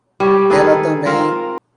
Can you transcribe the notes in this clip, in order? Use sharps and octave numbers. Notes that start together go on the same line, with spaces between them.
G3 C#5
D#3 G#4 A4 B4
C4 F4 A#4